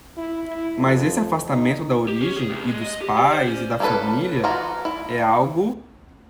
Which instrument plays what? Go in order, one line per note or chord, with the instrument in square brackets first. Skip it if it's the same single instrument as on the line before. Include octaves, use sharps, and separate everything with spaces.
[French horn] E4
E4
F2
D#4
[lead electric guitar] G4
C#4
G#4
C2
G#3
D#5
G4
D5
C5
C#4
[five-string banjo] A#3 C#4 F4 A4 B4
E3 G#3 F4 F#4 A#5
E4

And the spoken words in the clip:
Mas esse afastamento da origem e dos pais e da família é algo